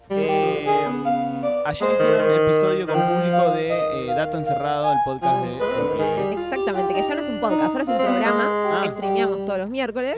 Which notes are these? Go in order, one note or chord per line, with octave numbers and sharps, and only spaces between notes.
G3
G#3
G3 G4
F3
D3
D#3 G#4
B3
B3 F5
D5
G#3 C5
D#3
D#3
D#3
F3 G5
F5
D#3 D#5
F5
F5
G#5
F3 G#5
G3
F3
G#3 B4
C4
D3
D#3
D#3 G#4
G3
F4
G4
F4 G4
D#4
D4
D#4
C4 F4
C4
B3
G#3
G4
G#3
G3 G4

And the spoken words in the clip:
Eh, ayer hicieron episodio con público de eh, Dato Encerrado, el podcast de Ro Priegue. Exactamente, que ya no es un podcast, ahora es un programa. Ah, Streameamos todos los miércoles.